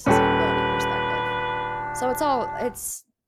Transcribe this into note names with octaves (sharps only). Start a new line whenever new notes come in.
D#1 C#4 D4 G4 A4 B4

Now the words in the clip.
sustainability perspective. So it's all, it's